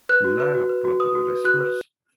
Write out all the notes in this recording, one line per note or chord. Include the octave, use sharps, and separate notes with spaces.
B4 F#6
F#4
B4
F#4
B4
F#4
B4 D#6
F#4
B4
F#4 F#6
B4